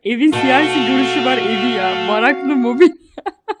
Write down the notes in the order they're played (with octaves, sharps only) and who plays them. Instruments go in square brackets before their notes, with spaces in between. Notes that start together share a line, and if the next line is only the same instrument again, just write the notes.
[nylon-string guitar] B2 A4 [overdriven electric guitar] A3 [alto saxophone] F#4 [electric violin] F5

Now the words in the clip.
Evin siyasi görüşü var evi ya. Varaklı mobil.